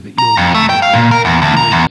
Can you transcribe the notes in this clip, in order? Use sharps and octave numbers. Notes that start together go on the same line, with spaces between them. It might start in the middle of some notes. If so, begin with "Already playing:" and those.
A#5
F2
A3
G5
F5
A#2
A#4
E2
D2
A#5
E2